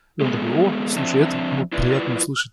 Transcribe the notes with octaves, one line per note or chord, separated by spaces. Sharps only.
F#3 G#3 B3 G#4 A4
F3 C4 D4 E5 A5
E4 F4 B4 D5